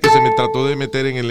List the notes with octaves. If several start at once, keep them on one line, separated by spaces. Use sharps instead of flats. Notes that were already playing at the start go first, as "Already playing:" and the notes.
A4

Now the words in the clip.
que se me trató de meter en el,